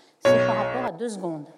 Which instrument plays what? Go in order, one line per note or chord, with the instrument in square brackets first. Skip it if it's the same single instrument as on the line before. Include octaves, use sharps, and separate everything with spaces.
[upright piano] B1 C#5